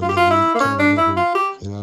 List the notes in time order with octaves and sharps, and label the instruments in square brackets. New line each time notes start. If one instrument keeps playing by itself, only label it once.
[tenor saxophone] F4
G4
F4
E4
A#3
C#4
D4
E4
F4
G4